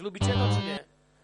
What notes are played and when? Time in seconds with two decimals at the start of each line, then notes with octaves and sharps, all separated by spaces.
0.21 G2 G3
0.35 G2
0.43 G#2